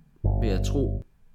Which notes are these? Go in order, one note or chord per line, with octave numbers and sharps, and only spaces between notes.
G1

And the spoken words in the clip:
vil jeg tro,